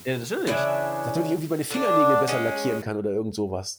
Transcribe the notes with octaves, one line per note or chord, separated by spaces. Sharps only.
C#3 E3 D4 E5
D3 D4
G#3 C#4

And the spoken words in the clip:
Ja, natürlich damit ich irgendwie meine Fingernägel besser lackieren kann oder irgend sowas.